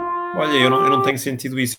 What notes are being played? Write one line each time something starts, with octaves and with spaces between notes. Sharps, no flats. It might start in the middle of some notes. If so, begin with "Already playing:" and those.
Already playing: F4
G4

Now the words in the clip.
Olha, eu não, eu não tenho sentido isso.